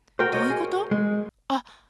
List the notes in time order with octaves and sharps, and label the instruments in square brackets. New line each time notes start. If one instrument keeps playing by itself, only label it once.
[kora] F#4 A#4 G5 [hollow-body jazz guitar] C5
[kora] A#4 C#5 D#5
G#4
[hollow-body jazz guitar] G#3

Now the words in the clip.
どういうこと？あ